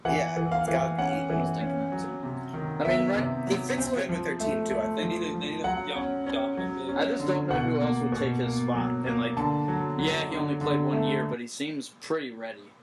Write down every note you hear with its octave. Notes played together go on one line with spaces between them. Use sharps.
E3 F#5
E3
F5
E3
C#4 F#5
E3
C#4
F#3
C3
D#3
B3 E5
C3
F#3
C4
F3
A3
A3
F3
F3
F#3 F#5
C#4
C#4
F#3
C#4
D3
B2 F#5
A#3
B2
A#3
F#3
A#3
D3 A5
F#3
F#3
D3
D3
A3